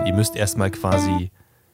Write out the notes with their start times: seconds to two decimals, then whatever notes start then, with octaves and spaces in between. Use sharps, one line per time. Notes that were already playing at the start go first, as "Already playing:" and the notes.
Already playing: E4
0.92 D4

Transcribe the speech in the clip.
Ihr müsst erstmal quasi,